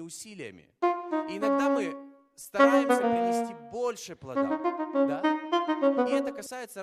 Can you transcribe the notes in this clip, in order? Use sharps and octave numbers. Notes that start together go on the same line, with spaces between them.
F4
D#4
C#4
C#4
C#4
B3
A#3
C#4
D#4
F4
D#4
C#4
D#4
F4
D#4
C#4
B3
C#4